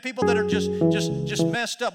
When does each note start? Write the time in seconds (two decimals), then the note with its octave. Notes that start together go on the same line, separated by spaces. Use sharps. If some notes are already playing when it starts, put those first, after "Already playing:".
0.22 F#2 G#4
0.52 F#2
0.81 E3
1.10 C#2
1.39 E3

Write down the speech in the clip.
People that are just, just, just messed up.